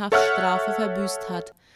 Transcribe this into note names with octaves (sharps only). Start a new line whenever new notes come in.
A4 C#5 E5 F#5 F6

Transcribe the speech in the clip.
Haftstrafe verbüßt hat.